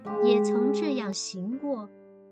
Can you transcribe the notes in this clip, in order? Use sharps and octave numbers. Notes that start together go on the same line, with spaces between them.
G#3 G4